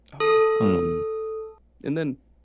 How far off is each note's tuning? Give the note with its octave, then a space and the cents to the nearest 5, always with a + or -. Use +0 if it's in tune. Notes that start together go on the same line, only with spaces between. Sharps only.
A4 +0 D#6 +0